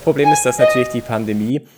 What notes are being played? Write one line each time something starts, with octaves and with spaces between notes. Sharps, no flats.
G#5
D#5